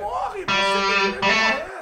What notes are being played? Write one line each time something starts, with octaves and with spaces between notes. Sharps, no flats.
G3
G3
A3